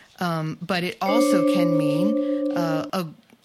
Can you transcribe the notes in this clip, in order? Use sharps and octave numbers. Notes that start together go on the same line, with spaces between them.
D4 C5 C#5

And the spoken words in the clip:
um, but it also can mean uh, a